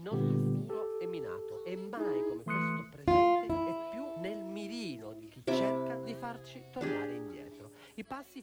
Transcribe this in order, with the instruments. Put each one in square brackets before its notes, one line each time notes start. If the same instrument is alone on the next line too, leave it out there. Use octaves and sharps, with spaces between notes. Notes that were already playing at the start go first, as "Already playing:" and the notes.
[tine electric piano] A#2 D3 G3 B3 G4
G4 A4
D#4 E4 G#4
E3 A3 C6 D#6 F#6 C#7
[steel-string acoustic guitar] F4
E4
[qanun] C3 E4 E5 D6
D4 G4 G#4